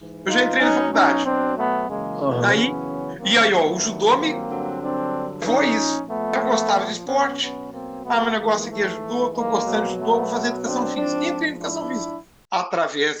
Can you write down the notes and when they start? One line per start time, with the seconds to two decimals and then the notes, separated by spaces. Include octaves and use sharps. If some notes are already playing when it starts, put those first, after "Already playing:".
Already playing: G#2 E3
0.26 D#4 F4
0.58 B2 F#3 C#4 D#4
0.90 C#4 D#4
1.23 C4 D4
1.55 A3 B3
1.87 F#2 C#3 E3 G#3 A#3
2.20 A3
2.52 B3 C#4
3.17 G2 D#3 F#3 A#3 C4
3.49 A3 B3
4.14 A#3 C4
4.47 G2 D3 F#3
4.80 C4 D4
5.44 C#4 D#4
5.76 A#2 F3
6.08 A3 B3
7.06 B2 F#3 B3 C#4
7.38 B3 C#4
7.71 A#3 C4
8.02 A3 B3
8.35 G#2 E3 G#3 A#3
8.68 A3
9.32 G#3 A#3
9.64 B2 F#3
9.97 A3 B3
10.63 C4 D4
10.94 G#2 F3 C4 D4
11.59 D4 E4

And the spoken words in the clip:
eu já entrei na faculdade. Uhum. Aí, e aí, ó, o judô me levou a isso. Eu gostava de esporte, ah, meu negócio aqui é judô, estou gostando de judô, vou fazer educação física. E entrei em educação física, através